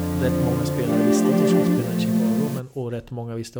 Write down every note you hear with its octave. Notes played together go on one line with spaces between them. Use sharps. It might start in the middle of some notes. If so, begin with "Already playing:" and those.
Already playing: F2 D3 F3
F3 A3 D4 G4
A#2 F3 A3